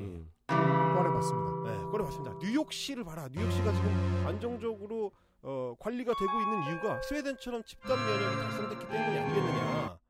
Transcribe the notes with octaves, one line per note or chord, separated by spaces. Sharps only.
C#3 E3 G3
F#2 F3
C#6
G#5
C5
A2 C#3 C5 D6 E6 F6
A#2
D#3 A#3 G#4 G5 A5
D2 B2 D#3 C6 C#6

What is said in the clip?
음. 어? 한번 꺼내봤습니다. 네, 꺼내봤습니다. 뉴욕시를 봐라. 뉴욕시가 지금 안정적으로 어, 관리가 되고 있는 이유가 스웨덴처럼 집단 면역이 달성됐기 때문이 아니겠느냐.